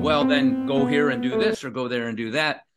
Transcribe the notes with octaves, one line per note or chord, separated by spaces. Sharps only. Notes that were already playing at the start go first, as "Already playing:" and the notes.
Already playing: B3
C4
B3
A3